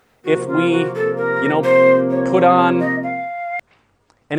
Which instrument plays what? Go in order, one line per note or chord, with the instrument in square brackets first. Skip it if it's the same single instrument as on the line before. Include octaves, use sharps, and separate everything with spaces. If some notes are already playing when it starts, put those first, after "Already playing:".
[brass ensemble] C3 F3 A#3 [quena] F#4
[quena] F4
F#4
A4
A#4
C5
C#5
C#5
C#5
D#5
F5